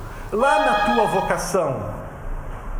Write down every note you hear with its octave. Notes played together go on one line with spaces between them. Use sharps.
D#5 G#5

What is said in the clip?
lá na tua vocação.